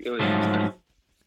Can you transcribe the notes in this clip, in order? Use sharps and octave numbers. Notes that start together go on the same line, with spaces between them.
G#2 F3 F#3 A3